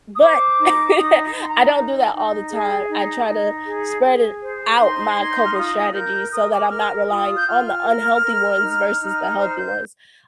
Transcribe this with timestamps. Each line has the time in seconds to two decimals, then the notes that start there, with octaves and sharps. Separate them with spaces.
0.14 D#6
0.21 C5 D6
0.60 D#4
0.97 D#4 D#6
1.35 D#4
1.41 C6
1.48 A#5
1.74 D#4
2.13 D#4
2.50 G#4
2.89 D#4
3.27 D#4
3.65 G#4
4.03 G#4
4.42 C5
4.79 D#4 C6
5.17 D#4 G#6
5.33 G6
5.45 F6
5.55 F4 D#6
5.94 A#4 G6
6.32 A#4 D#6
6.51 D6
6.70 A#4 F6
7.09 F4 D#6
7.38 G6
7.47 F4 F6
7.84 A#4
8.23 A#4
8.61 D#4
8.99 D#4
9.38 C5 F6
9.57 G6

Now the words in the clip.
But I don't do that all the time. I try to spread it out my coping strategies so that I'm not relying on the unhealthy ones versus the healthy ones.